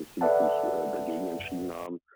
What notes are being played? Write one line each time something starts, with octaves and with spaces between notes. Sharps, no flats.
A4 B4 D5 E5 F#5 A5